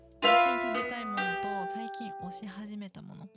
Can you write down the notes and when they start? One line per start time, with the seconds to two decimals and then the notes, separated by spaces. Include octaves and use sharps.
0.22 F4 B4 E5 F5
0.74 B3
1.17 G4